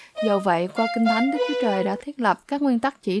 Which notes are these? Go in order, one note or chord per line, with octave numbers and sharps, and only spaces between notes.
D#5
F5
F5
B4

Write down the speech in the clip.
Do vậy, qua Kinh Thánh Đức Chúa Trời đã thiết lập các nguyên tắc chỉ